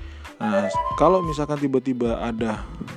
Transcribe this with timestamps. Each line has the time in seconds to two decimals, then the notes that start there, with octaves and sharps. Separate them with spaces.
0.41 G#5
0.52 D5
0.62 E5
0.73 B5
0.84 C6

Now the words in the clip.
Nah, kalau misalkan tiba-tiba ada